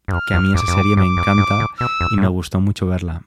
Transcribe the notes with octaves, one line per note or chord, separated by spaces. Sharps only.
G2
F2 F6
E2
F2 D6
F2
G2
G2 D6
F2
G2
A2
B2 E6
F2
G2
A2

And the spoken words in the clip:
que a mí esa serie me encanta y me gustó mucho verla.